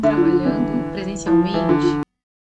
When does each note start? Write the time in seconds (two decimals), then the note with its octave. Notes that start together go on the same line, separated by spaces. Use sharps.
0.03 D3 E5
0.17 F4
0.24 E4
0.31 F4
0.44 E3 C4
0.58 B3
0.72 B3
1.26 F3 E4
1.54 E3
1.69 D3 F4
1.82 F4